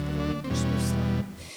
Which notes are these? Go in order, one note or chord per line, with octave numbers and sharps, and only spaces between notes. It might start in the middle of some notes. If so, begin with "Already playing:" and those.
Already playing: D2 D3 F#3
D4
C4
E2 B2 G3 C#4